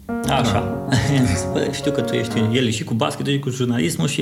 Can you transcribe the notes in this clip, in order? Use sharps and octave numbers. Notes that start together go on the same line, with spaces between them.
A#3
C#2
A#3
F#3
C#3
C#3
C#3
C#3
F#3
C#3
C#3
C#4
A#3
A#3
G#2